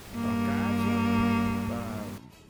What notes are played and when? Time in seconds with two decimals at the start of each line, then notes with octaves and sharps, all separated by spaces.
0.13 G2 A#3